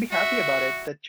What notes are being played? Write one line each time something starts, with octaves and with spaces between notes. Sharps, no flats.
F#4 E5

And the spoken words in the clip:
be happy about it that